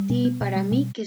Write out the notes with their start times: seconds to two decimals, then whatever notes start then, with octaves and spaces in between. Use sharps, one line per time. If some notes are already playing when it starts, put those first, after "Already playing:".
Already playing: G3
0.10 B2
0.25 B3
0.41 B2
0.56 G3
0.72 B2